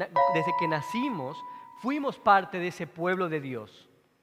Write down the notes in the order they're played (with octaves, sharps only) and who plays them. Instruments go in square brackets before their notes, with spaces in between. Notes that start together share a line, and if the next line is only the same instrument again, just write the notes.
[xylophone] C#5 F5 [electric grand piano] A#5 B5